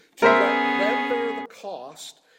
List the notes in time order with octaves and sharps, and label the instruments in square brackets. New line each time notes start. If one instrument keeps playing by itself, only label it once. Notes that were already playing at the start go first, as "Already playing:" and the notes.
[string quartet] B3 C#4 G#4 [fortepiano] A#4 C5 E5